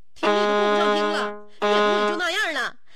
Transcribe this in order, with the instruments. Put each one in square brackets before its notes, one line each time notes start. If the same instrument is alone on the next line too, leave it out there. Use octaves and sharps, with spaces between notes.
[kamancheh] G#3
G#3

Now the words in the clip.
听力都顾不上听了，阅读也就那样了。